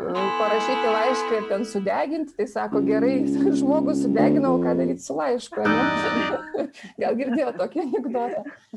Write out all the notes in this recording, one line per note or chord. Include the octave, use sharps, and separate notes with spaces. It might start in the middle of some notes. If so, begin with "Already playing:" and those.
B3 E4 A4 G#5 C6
C#2
D2
F2
E2 G2 D#4 D5 D#5 E6 F#6 G6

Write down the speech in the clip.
parašyti laišką ir ten sudeginti, tai sako, gerai, žmogus sudeginau, ką daryti su laišku, ne? Gal girdėjo tokį anegdotą.